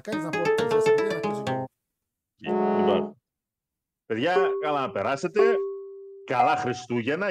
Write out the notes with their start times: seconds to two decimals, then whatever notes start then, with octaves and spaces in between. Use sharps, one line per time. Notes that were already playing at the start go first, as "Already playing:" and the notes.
0.12 D#4
0.33 G#4
0.45 A4
0.58 A#3
0.71 A3
0.86 A4
0.98 E4
1.10 D5
1.23 G#3
1.47 C3
2.46 D2 F#3 G#3
4.36 G4
5.39 G4
6.40 F#5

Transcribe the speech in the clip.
κάνεις, να πω τελευταία στα παιδιά να κλείσω κι εγώ. Εκεί. Λοιπόν, παιδιά, καλά να περάσετε. Καλά Χριστούγεννα,